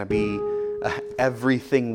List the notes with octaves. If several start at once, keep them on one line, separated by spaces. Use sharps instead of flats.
G#4